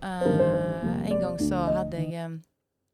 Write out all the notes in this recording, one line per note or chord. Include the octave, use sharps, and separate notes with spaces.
C5
A1 G2 D#3 A#4
C5
C5
F2 C3 G3 A#3
D5
D2 D3 A3
D#5
D#3